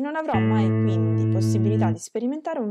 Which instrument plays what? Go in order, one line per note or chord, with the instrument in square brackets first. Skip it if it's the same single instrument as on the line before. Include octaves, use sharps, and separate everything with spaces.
[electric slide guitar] A2 A3